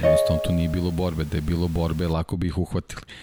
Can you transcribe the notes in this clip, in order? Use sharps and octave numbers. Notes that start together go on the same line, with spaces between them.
G#4 C#5 D#5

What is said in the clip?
Jednostavno to nije bilo borbe. Da je bilo borbe, lako bi ih uhvatili.